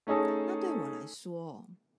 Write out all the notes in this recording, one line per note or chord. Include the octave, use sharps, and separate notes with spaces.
A3 C#4 D#4 G#4 A4